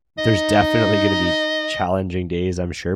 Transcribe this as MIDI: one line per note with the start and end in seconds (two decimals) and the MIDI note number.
0.19 1.70 63
0.19 1.82 75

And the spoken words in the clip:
There's definitely going to be challenging days, I'm sure.